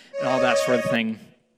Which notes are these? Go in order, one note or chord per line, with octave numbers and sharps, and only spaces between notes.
C#5 D#5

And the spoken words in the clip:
and all that sort of thing.